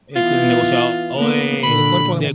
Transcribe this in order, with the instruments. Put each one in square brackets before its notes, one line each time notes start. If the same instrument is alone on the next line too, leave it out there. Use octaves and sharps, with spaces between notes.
[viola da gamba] E3 B3 [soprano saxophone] F4
[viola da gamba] A#3 B3
[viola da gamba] A#2 D3 [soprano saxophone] B5